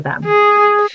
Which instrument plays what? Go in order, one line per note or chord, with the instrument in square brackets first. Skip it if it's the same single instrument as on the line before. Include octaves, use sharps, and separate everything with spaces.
[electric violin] G#4